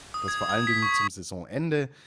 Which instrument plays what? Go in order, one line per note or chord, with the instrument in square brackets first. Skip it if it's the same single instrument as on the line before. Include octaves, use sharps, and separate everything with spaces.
[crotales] D#6
G#6
G#6
B6
C#6